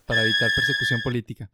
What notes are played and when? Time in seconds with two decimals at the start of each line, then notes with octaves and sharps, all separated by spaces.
0.12 G#6 A6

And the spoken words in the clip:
para evitar persecución política.